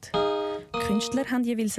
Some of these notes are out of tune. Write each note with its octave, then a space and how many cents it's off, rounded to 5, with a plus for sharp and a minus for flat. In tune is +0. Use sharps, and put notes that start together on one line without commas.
D#4 +0 G#4 -25 F5 -25
A#3 +0 D#6 +0